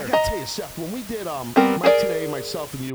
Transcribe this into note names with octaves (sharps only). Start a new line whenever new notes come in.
D#5 A#5
G3 B3 C4 A#4
G#4 A#4 C5 D5